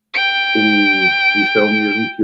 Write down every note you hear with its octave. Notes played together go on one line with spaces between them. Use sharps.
G5 D7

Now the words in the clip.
O, isto é o mesmo que